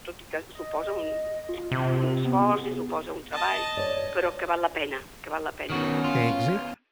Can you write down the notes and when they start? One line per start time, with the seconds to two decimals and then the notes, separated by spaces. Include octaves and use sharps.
0.55 D#5
1.49 F4
1.72 C3
2.25 B3
2.53 G#4
3.32 D#5 A5
3.77 C#5 D5
5.70 D#3 B3 C#4 F#4
6.04 F4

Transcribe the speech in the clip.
Tot i que suposa un, un esforç i suposa un treball, però que val la pena, que val la pena. Té èxit?